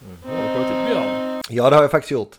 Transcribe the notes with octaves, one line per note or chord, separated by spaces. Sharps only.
C4 D#4